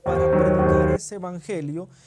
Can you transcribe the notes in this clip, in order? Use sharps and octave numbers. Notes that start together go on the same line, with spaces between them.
D#2 C5
D#3 F#3
D#2 C5